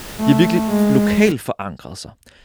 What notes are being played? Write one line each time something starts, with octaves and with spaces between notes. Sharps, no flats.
A3
G#3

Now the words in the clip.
De har virkelig lokalt forankret sig.